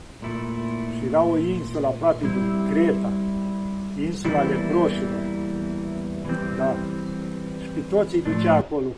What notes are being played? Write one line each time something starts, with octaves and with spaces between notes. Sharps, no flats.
A#2 A3 E4
G3 C4 E4
E2 E3 G3 A#3 E4
E3 G3 C4
A2 F3 A3 D4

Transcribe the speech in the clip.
și era o insulă aproape de Creta, insula leproșilor. Da. Și pe toți îi ducea acolo.